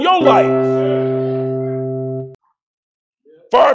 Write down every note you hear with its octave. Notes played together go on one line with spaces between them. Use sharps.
C3 E5